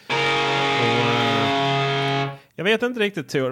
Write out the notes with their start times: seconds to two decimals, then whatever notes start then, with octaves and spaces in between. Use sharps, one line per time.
0.11 C#3 A#4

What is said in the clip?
Och eh, jag vet inte riktigt Tor.